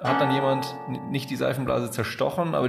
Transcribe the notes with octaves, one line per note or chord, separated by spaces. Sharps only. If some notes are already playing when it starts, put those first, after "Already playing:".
F3 A#3 C#4 D4 A4 F#5